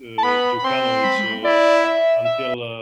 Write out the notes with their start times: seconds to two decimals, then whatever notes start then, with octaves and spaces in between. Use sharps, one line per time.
0.18 A5
0.23 B3 B5
0.59 B5
0.64 C4 C6
0.84 C6
1.04 B5
1.44 E4 D5
1.84 E5
2.25 E5